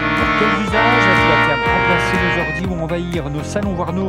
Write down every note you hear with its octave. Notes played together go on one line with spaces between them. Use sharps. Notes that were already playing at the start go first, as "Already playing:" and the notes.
Already playing: D#3 A3 D4
A4
A#2 A3 D4 A#4
A#2 F#3 A#3
D#5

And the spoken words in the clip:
Pour quels usages va-t-il à terme remplacer nos ordi ou envahir nos salons, voire nos